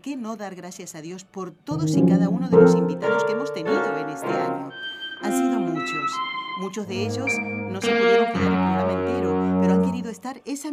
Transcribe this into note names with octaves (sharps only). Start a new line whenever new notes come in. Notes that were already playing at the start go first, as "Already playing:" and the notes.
D#3
F3 F#3 C#4
F3 C4 A4 A#4 C5
D3 A#4 C#5 D5
A#3 C#4 F#4 A4
D#3 F3 F#3 C4
G6
C4 F4
E6 B6
C6
G#2 A#3
D7
A#3
F#2